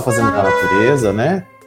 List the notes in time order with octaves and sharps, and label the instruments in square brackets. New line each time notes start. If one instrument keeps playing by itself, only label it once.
[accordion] C#5
C#4
G#3
B4